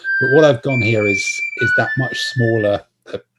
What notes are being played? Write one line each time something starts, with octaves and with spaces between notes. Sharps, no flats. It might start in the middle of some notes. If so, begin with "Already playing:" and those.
G6
D7
F#6
A6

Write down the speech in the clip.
but what i've gone here is is that much smaller the,